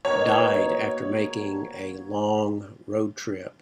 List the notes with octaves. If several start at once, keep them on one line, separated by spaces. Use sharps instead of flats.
B2 A#3 D#4 C#5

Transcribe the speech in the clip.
died after making a long road trip.